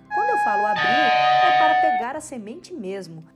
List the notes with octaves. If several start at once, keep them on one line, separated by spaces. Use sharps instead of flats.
G#5
D#5 F#5 A5